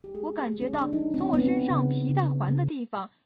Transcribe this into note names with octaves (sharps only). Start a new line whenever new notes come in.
G4
G#3 G#4
G#3
C#4
D4
F3 D#4
C4
C#4
G#3 B3
C4
C#3
C#3
C#3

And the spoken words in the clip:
我感觉到从我身上皮带环的地方